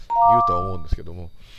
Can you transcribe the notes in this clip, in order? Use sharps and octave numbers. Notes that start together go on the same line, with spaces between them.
A#5
F5
D6